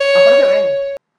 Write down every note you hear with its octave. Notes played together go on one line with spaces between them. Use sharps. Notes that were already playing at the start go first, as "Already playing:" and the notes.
Already playing: C#5